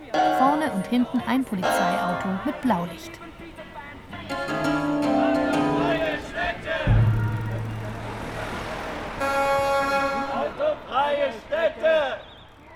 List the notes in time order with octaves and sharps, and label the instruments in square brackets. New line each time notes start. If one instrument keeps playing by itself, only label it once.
[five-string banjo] D#3 C#4 F#5
A3 A#3 C4 D#4
[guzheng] C#4 F4
D#3 A3 C#4 G#4
C#4 D4 E4 A#4
A3 A#3 C4
F3 F4
E2 D3 B3 D#5 G5
[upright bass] A2 G#3
[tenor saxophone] C#4